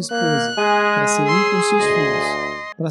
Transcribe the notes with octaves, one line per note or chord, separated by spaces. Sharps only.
A#3 F#6
G#3 G#4
C6 E6
D2 D#5 C6